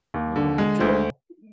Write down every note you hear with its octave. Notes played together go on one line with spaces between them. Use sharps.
D#2
D3
G#3
D2 C5